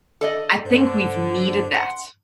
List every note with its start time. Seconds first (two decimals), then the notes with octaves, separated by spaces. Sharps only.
0.21 A4 D5 D#5
0.65 G2 D3 C5
1.74 F#5 C6